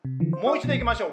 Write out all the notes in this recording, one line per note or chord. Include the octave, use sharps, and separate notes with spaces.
C3
D3 E3 F3
C5
F#4 C#5 E5 C#6
B2 F3
B1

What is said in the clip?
もう一度いきましょう。